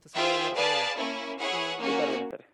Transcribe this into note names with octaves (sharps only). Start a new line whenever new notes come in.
F4 G#4 C5 E5 G5
G#4 B4 D5 F5 A5
A#3 C#4 E4
E4 G#4 C#5 F#5
A#3 C#4 F#4